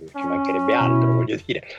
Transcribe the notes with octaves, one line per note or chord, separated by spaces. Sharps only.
C#4
B2 E4